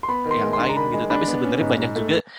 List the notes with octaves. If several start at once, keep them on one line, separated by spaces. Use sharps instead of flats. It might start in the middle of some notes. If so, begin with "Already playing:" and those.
C6
B3 B5
D#3
C6
G#3
C6
D4
A#5
D#3 B5
G#3
D4 B5
B3
C#4
G#2
G#2
A3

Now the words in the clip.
yang lain gitu tapi sebenarnya banyak juga